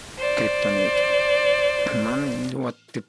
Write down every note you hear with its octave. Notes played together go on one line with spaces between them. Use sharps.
C5 D5